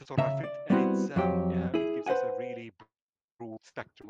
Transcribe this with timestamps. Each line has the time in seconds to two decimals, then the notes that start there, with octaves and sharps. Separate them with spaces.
0.18 C#3 E5 A#5
0.44 D5
0.70 G3 B3 C4 E4 F#4
1.16 F2 F#3 G4
1.74 E4 G#4
2.06 B4 C5 E5 F#5 G#5